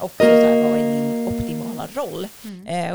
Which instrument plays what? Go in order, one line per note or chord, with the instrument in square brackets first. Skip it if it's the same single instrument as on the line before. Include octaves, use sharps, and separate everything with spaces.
[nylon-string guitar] A#3 F#4 A#4 D#5